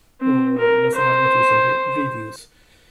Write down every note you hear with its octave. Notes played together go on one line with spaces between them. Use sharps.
C4
A#4
C5